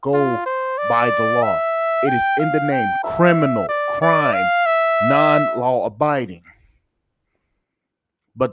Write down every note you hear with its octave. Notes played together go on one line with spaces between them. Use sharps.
F4
C5
D5
E5
G5
F5
G5
E5
D5
D5
F5
E5